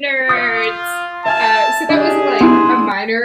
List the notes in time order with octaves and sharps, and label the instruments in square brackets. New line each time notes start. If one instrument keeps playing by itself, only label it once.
[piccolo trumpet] F4 [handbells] D#6 G6
[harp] E5 G#5 F6 [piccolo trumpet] A5
[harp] D4 G4 [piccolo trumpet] G#4 [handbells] D#5
[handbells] B3 E4 [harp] C6 E6 F#6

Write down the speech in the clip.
nerds! Uh, so that was like a minor